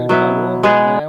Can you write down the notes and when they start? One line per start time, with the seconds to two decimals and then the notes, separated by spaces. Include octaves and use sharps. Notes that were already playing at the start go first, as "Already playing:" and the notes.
Already playing: B2
0.09 F#3 B3 E4
0.63 G#3 B3 G#4